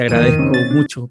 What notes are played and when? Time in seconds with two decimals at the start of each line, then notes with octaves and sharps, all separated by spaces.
0.09 F2 A#2 D#3 E3 D#7
0.38 C3 C4 C#4
0.54 A6
0.71 D4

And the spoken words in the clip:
agradezco mucho